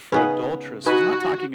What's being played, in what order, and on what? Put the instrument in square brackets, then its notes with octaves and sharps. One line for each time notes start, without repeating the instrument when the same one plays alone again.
[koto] C#3 B3 C#4 [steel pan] D#4 G#4 B4
[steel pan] D#4 B4 G#5 [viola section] F#4